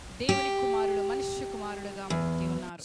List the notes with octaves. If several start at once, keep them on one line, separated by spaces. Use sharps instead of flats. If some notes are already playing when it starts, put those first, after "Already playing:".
G4
E2